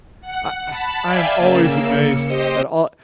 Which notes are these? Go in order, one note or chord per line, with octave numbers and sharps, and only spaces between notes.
F#5
A5 B5
D5 E5 F5 G5 G#5
C#3 A#3 E6
C#7
G4 C5 D#5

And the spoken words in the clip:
I, I am always amazed at all.